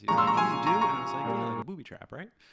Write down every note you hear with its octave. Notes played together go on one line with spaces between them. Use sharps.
A#2 F3 G#3 A#5 C#6
C6 E6
A#5 C#6
G#5 C6
A#5 C#6
A#5 C#6
A#2 G3 A#3